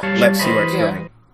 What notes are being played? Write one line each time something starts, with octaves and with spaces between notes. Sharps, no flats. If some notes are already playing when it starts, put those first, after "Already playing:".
G3 C#5 F5 A5
E3 C5 D#5 B5